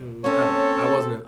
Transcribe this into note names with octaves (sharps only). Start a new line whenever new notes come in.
A#3 C4 C#4 A4 C#5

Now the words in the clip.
mm, I don't know. I wasn't.